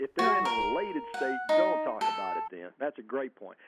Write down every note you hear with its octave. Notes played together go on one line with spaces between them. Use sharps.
F#4
A#4
F#5
D#4
A4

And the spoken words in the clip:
If they're Yeah. in an elated state, don't talk about it. Then that's a great point.